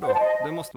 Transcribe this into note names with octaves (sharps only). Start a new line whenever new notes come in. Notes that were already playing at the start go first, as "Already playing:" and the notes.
F#5
C5
A5
D#5